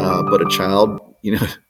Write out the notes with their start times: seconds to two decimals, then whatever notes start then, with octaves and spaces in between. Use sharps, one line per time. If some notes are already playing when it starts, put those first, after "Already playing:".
Already playing: D3 G3
0.10 D6
0.27 D#6
0.45 D6